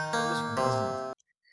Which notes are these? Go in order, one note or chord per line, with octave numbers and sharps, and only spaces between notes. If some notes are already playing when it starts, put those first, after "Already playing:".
Already playing: D#3 D#4
A#3
C3